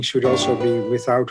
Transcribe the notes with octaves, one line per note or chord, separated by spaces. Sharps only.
G2 F#3 A#3 D4 F#4
E4
G4
B4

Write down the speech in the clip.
should also be without